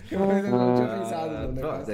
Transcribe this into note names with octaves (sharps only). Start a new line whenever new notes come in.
G3
B2